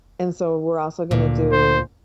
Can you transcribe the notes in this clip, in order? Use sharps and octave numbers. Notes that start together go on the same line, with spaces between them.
D2 A#2
C5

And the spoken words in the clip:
and so we're also gonna do